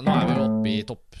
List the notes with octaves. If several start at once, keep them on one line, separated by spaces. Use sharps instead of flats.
G2
E2
F2
E2
A2